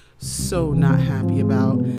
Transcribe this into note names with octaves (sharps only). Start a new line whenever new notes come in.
C2
C2
C3
E3
C4
G#2
F3
G#3
B2
B2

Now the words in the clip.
so not happy about.